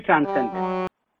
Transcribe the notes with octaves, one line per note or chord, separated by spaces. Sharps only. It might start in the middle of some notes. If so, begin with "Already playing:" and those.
G3
F#3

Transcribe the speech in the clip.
transcended.